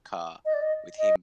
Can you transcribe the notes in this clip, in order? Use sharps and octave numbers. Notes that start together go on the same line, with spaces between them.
D#5
D5
D#5
D#5